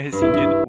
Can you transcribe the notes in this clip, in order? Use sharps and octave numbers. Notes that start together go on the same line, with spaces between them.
G2
E4
G2